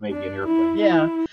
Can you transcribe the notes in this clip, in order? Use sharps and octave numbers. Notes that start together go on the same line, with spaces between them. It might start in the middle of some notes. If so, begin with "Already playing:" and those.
D4
E4
E4